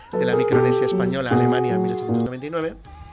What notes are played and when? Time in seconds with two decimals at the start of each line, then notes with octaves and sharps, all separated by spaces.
0.13 F#3 A4 B4
0.33 G#4 A#4
0.52 B2 G4 A4
0.91 F#3
1.31 B2 F#4 G#4
1.69 F#3
2.09 A#2